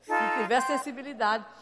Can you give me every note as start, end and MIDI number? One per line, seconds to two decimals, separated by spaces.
0.08 0.45 63
0.08 0.45 65
0.08 0.45 69
0.55 0.79 79
0.55 0.79 84
0.55 0.79 91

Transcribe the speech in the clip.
se tiver sensibilidade.